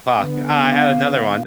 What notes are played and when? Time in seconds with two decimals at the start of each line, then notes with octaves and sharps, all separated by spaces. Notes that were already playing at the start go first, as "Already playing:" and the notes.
0.18 D3 B3
0.70 F5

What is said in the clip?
Fuck. Uh, I had another one.